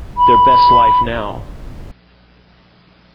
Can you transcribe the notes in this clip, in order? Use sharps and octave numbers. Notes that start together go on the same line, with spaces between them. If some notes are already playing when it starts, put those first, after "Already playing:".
B5